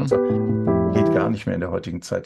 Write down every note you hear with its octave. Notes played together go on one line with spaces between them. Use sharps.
B3 G4 B4
A2
A2
F2 E4 G4
G3
E4 G4
E3